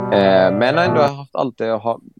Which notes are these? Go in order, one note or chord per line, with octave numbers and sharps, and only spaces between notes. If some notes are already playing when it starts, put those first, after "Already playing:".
Already playing: B2 G3
A5
E5
D5
D5
B2 A3 E5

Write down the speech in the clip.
Eh, men ändå har haft alltid, jag har,